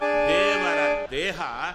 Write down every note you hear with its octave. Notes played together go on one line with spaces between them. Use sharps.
D4 G#4 D5 G#5 A5 D6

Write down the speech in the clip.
ದೇವರ ದೇಹ